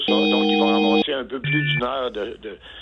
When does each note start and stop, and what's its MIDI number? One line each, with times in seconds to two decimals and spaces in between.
0.08 1.02 56
0.08 1.02 63
0.08 1.02 70
0.08 1.02 78
0.08 1.02 79
1.44 1.79 50